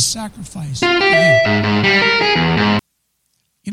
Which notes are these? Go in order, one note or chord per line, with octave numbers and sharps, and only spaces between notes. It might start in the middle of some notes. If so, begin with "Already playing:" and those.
F4
G4
E5
G#2
G#2
G3
A#4
G#4
E2
G#2